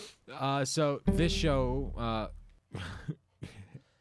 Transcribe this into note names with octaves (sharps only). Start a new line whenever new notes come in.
D1 G3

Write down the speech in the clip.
Uh, so this show, uh,